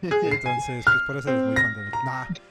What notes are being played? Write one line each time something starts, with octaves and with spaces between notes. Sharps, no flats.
G#4
C7
G#5
F6
C4
A#6
A#5